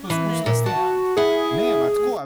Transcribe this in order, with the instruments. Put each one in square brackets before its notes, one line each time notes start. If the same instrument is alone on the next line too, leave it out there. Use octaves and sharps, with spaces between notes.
[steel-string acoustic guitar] E3
A#2
[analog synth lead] F#4 [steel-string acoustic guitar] A5
[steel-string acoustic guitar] E4 F#5 [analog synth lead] G#4